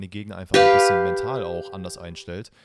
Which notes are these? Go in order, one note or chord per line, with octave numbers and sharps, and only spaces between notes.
G4 B4 F5